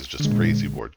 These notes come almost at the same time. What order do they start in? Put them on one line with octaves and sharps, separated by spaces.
D3 G#3 A#2